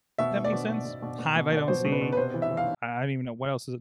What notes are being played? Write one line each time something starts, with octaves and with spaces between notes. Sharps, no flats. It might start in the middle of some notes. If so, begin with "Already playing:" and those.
B2 E5
B2
D5
B2
B2
B2
B2
B2
B2
B2
D5
B2 C5
B2
B4
B2
B4
C3 C5
E3
E5
E3
F5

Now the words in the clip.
That makes sense. Hive, I don't Mhm. see. I don't even know what else is.